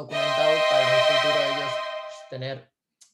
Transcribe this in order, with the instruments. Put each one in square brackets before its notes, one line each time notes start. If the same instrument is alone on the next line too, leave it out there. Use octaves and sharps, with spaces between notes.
[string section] D#5 E5 G5 C6